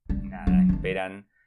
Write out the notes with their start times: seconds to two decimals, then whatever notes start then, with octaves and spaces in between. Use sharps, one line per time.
0.09 G3
0.47 F#3
0.69 D#3 D4